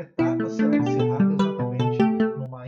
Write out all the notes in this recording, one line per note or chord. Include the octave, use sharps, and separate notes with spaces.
B2 E4
A3
A3 D4
D4
B2
G4
B2 A4
G3
G3 B4
B2
B2 A4
A3 G4
A3